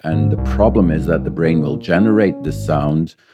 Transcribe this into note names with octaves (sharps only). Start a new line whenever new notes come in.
G#2
C2
A#2
C#4
G#1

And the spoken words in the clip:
And the problem is that the brain will generate the sound